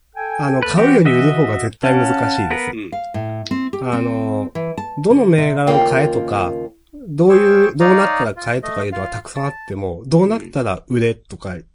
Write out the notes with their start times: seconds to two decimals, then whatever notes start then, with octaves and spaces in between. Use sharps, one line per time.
0.16 A4 G5 G#5
0.62 D#2 A4 B4 A5
0.77 E3 C4 F#4 G4
1.05 F#4 D#5 E5
1.83 C#4 F5 F#5 A5
2.51 B3 A#4 B4
2.92 F5
3.14 A2
3.51 C4
3.73 G4
3.93 C4
4.55 E3
4.77 A5
5.10 D3
5.38 C3
5.67 D#2 C#3 A#3 F4 G5
7.30 G#4 C5 C#5 G5 C#6 E6
7.80 D#4 C#5 D5 F5 A#5 D#6
8.36 F4
8.63 A3 D#5
8.92 F4 F5
9.36 A5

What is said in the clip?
あの、買うより売る方が絶対難しいですう。ん。あの、どの銘柄を買えとか、どういう、どうなったら買えとかいうのはたくさんあっても、どうなったら売れとか、